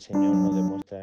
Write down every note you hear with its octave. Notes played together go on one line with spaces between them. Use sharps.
G3 D4
F#3
F#3